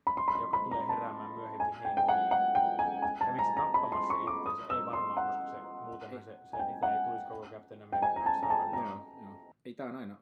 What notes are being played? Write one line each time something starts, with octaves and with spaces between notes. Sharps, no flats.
B5
C6
B5
C6
B5
A#5
A5
G#5
G5
G5
F#5
F#5
G5
G#5
G#5
A5
A#5
A#5
B5
C6
C#6
D6
D#6
E6
C6
F#5
G#5
G5
F#5
G5
G#5
A#5
A5
A#5
A5
A#5